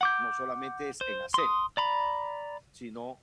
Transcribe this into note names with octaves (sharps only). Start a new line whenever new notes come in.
F#5 D6 G6
C5
C6 D#6
D5 A#5 B5